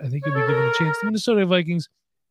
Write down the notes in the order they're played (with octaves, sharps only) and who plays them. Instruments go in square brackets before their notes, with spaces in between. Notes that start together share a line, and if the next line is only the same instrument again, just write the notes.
[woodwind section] C#5
A4
A#4